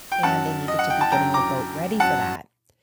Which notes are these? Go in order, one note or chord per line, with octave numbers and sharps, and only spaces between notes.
G5
F#2 F#3 F#5 A5
D#5
F#5
G5
A5
F#2 D3 F#3 G5 A#5
A#5 D6
F#2 F#3 F#5 A5